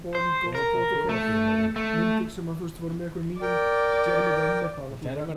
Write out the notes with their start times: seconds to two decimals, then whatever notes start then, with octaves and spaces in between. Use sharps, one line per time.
0.15 C5
0.55 A#4
1.09 A3
1.76 A3
3.42 A#4 D5 G5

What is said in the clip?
Bourne Ghost Protocol myndir sem að þú veist voru með einhverjum nýjum. Jeremy Renner það Jeremy